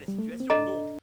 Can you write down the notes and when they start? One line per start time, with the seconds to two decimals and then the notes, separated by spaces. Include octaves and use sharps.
0.08 G3
0.18 A3
0.30 A#3
0.40 C4
0.50 D4 A4 D#5 A#5